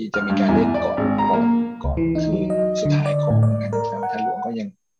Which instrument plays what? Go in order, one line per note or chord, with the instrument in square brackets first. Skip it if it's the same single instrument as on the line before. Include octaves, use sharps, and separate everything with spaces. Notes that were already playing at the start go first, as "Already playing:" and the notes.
[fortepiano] F6
G2
E2
D5
G#1
A#5
A#3
[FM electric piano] C#2
E3
D#4
F#3
D#5
D3
D5
A2
D5
A#4
F#5